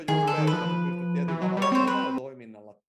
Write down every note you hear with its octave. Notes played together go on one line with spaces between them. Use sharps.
D#3 G#4
D3 A4
D#3
B4
F3
E3
F#3
G3 C#5
C4 C5
B4